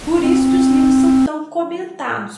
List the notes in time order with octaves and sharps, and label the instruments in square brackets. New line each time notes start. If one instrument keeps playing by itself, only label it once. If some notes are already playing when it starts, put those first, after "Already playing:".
[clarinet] C4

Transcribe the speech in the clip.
Por isso que os livros são tão comentados.